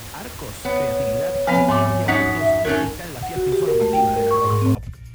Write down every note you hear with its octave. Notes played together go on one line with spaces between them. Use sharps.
B3 C#5
F3 B3 C4 B4 F5 G#5
G#2 A3 C6 D6
F#2 D#4 F#5 B6
E5
F#3 A3 C#4 D#4 A#4
F#5
F#4
G4
A#4
A3
G5
A#4
C#6
G#2
C4